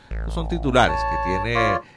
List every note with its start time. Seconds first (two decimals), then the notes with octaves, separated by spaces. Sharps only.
0.11 A1
0.88 C#5 A5
1.55 F4 C#5 D5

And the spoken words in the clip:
Estos son titulares que tiene